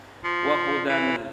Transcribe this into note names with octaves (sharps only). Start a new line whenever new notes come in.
F3
E3